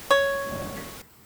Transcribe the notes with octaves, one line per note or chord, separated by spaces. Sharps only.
C#5